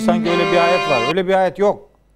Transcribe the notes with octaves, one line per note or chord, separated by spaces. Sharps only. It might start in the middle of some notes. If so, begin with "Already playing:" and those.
Already playing: A3
G3 F4